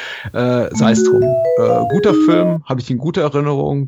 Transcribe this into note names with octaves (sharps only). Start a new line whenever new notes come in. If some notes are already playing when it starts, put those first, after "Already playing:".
A3
F#4
E5
B4
F5
G#4
D#4
D#5